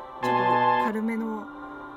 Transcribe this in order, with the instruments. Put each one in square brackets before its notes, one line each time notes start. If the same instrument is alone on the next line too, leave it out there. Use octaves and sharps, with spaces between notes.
[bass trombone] B2 [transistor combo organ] G#5 A5 C6